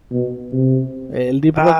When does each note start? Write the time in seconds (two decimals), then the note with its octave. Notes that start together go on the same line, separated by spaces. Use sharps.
0.12 B2
0.53 C3